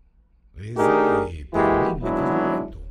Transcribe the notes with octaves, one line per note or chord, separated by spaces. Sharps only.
A3 D4 D#4 G4 G#4 A#4
E3 G#3 A#3 E4 F#4 G4
G#1 F#3 G#3 B3 D4 E4